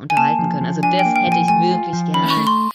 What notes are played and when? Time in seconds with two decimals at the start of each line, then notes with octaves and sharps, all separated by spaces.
0.10 G#5
0.17 A#3 A5
0.39 F3
0.61 F3
0.83 D4 G#5
0.99 G5
1.05 A#3
1.16 G5
1.27 F3 G#5
1.48 A3 G#5
1.71 F4
1.93 F3
2.14 C#4 B5
2.30 C#6
2.37 A3
2.47 C6